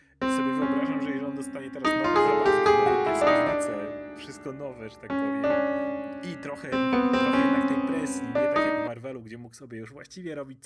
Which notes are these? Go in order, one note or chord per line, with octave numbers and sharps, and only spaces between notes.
C4
C#4
D#4
F4
G#4
A4
G4
G#4
F#4
E4
D4
D#4
D4
C#4
D4
C#4
C4
B3
C4
C#4
D4
D#4